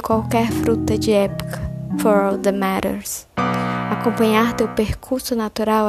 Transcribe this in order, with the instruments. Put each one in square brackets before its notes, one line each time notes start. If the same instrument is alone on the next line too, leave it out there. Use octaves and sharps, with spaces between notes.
[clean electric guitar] E2 B2 G#3
F2 A2 C3 E3 D#4 F#4
C2 E3 D#5
F#3 D4
B3 C4 F#4
[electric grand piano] B1 B3 D6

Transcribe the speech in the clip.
qualquer fruta de época, for all that matters. Acompanhar teu percurso natural